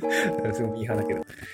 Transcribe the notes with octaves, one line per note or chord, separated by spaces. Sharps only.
A#3 D#4 A#4 C#5 G#5
A#3 D#4 A#4 C#5 G#5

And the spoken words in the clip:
すごいミーハーだけど。ま